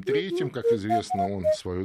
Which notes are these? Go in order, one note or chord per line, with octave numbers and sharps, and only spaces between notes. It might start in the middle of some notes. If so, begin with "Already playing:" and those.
F#4
G#4
F4
F#4
A#4
F5
F#5
F5
D#5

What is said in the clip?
III, как известно, он свою